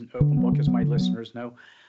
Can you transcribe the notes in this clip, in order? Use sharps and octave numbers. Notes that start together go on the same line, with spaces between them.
D3
F#3 B3
D3
F#3 B3
D3
F#3 B3